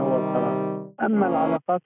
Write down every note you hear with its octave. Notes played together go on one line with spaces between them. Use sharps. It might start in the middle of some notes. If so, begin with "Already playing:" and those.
Already playing: C3 D#3 G3
E2 C#3 F3 A#3 C#4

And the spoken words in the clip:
هو القرار أما العلاقات